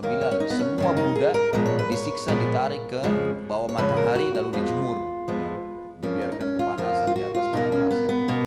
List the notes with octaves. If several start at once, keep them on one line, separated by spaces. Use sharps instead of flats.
F#2 D#3 A#3
C#5
C#4
D#4
B3
C#4
F#2 D#3 A#3 C#4
D#4
G#4
A#4
A#2 F3 G#3 B3 D#5
C#5
B4
C#5
A#2 F3 G#3 B3
F2 C#3 F3 G#3
C#5
F2 C#3 F3 G#3 B4
A#4
F#4
F#4
F2 F3 G#3 B3 F4
F2 F3 G#3 B3
F2 F3 A#3 C#4
C#4
D#4
C#4
F4
F2 F3 A#3 F4
F4
F#4
F4
B2 A#3 D#4
C#4
B3
B3
B2 A#3